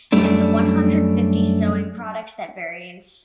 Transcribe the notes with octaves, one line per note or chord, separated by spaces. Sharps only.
F#2 G3 A3 D4